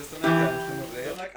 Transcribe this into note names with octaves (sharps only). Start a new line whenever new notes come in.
E2 E3 A#3 E4 G4